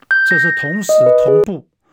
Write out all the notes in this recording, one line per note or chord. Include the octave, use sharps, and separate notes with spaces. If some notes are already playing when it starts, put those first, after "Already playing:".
G6
A#6
D#5
B4
G#4